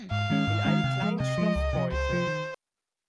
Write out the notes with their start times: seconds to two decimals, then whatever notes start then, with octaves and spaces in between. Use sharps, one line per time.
0.11 G#2 F5
0.30 D#3 G#3 C#4
0.47 G#2
0.65 D#3 G#3 C#4
0.84 C3
1.02 F3 G#3
1.19 C3 D#5
1.38 F3 G#3
1.56 C#2
1.73 C3 F3
1.92 C#2 C5
2.10 C3 F3
2.27 D#3